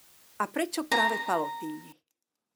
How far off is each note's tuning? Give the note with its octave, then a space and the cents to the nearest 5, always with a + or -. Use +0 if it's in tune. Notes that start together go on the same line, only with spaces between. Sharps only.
A#5 -10